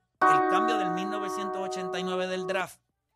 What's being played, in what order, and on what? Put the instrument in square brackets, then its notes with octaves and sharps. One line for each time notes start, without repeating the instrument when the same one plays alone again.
[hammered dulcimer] D#4 F#4